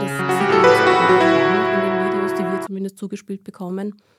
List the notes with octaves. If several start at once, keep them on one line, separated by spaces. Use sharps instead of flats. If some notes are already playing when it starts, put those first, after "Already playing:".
Already playing: C#3
F#3
F#4
G4
A2 A4
B4
A2
F#4
F#3 F#4
E4